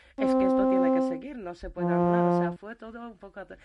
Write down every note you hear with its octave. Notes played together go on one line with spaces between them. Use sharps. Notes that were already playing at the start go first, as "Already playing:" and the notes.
C4
F3